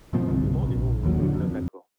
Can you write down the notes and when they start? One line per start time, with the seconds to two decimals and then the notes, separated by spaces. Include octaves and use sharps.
0.13 G#2 B2 F3 C4
0.27 G1 C2
0.66 A#1
1.03 D#1 D#2 C#3 F#3
1.20 D3 F#3
1.33 F2